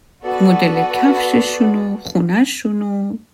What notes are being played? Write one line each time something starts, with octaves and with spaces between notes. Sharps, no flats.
B3 F#4 A4 B4 D5